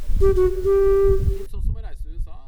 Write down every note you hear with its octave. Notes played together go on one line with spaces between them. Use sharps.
G4
F#4
G4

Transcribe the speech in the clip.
kan hende at det ikke er for småbarnsfamilier. Litt sånn som å reise til USA.